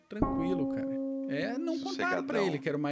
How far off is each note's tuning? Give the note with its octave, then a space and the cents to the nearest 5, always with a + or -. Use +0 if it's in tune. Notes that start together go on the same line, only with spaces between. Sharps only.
C#4 -45